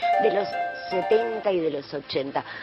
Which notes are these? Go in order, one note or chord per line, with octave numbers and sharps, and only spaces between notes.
F5
D5 G5
C5 F5
F5 A#5
D5 G5
C5 F5
F4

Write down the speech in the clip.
de los 70 y de los 80.